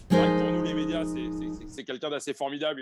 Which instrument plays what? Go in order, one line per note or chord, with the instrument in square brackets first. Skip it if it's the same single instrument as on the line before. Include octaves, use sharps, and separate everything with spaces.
[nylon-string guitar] F3 G#3 D#4 A#4 C5